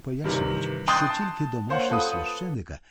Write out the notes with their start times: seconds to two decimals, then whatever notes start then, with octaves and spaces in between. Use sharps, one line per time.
0.24 G2 C3 D#3 E3
0.88 G5 C6 D#6 F#6 G6 A6
1.10 A5
1.69 A#3 C5 C#5 F#5
1.90 F4 A4 B4 D#6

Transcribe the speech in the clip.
пояснюють, що тільки домашні священика